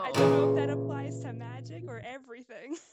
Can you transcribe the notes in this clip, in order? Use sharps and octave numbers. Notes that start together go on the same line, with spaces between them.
A#2 C#3 E3